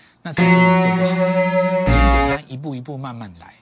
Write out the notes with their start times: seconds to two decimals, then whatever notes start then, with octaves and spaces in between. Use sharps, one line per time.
0.38 F3 F#3
1.87 A#1 C#3